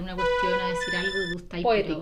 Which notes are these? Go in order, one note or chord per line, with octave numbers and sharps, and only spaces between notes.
B4
A6